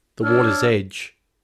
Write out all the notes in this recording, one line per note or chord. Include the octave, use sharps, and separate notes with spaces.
D4 C#5 E6 F6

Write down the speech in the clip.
the water's edge.